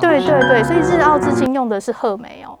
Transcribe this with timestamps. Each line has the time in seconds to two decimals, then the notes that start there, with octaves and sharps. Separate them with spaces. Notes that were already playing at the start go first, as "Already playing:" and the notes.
0.09 F#3
0.25 C#3
0.41 B3 G6
0.58 C#2
0.74 F#3
0.90 A#1
1.06 F#3
1.23 A#2